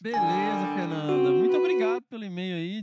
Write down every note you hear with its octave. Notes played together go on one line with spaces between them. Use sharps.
D3 D#3 G3 G#5
C4 F#4
B4